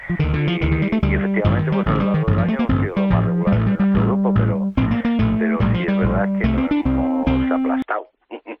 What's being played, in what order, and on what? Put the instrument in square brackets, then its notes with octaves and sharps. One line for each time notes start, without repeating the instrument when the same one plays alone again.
[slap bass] F3
D2 D3 D#3
D3
F3
D2 D3 D#3
D#3
G3
A3
D2 D3 G3
A1 G2 D3 F3
D#3
G3
A1 G2 D3
G3
D#3
A1 G2 D3 F3
F3
A3
A#3
A1 G2 D3 C4
G3
A1 A2 F3
G3
A1 A2 A3
G3
G3
A1 A2
A1 A2
A#1 A2 C4
A#3
A#3
A#1 A2 A3
A#1 A2 G3
F3
G3
A#1 A2
C2 C3 A3
C4
D4
C2 C3 C4
C2 C3 C4